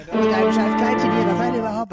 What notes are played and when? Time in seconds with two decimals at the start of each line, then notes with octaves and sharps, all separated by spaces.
0.14 A2 G3 A3 D4
0.55 A3
0.96 F3